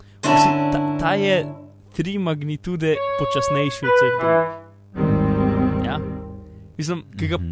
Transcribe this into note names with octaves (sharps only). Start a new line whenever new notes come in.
D3 C#4 D4 E4 A#4 E5
C#5
B4
E3
G#1 D#2 D#3 G3 C4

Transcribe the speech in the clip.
vsi, ta, ta je tri magnitude počasnejši od vseh drugih. Ja? Mislim, ki ga mm -hmm.